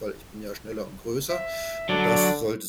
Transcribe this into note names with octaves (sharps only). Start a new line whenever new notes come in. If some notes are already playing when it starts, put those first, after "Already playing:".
E5
D3 F#3 D4 D5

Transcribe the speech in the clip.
weil ich bin ja schneller und größer. Und das sollte